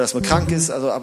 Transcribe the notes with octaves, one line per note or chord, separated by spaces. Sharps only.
G3
F2 D3 F3
D3
E3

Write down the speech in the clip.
dass man krank ist. Also